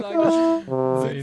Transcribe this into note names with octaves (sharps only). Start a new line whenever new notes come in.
E4
C3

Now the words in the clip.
sagen, Also 10